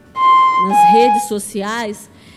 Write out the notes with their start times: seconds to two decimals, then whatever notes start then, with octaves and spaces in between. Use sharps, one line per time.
0.18 C6
0.72 G#5